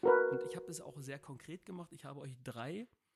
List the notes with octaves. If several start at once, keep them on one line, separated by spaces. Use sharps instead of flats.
F#4 A#4 B4